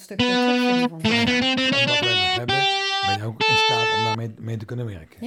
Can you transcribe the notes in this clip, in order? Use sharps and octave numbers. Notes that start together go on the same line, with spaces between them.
B3
A3
A#3
B3
C4
C4
C#4
D4
F#4
G4
A4